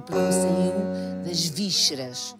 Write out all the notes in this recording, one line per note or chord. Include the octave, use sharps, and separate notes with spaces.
F#2 F#3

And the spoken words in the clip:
Porque me saiu das vísceras.